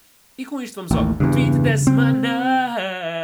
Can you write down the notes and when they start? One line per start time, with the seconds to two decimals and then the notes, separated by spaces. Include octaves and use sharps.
0.91 A1 D#2
1.20 E2 G2 C#3
1.87 C4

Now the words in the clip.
E com isto vamos ao tweet da semana.